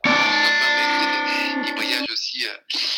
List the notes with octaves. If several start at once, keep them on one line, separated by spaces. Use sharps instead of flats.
C#4 D5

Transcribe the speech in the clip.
pas en stop, hein, mais ils voyagent aussi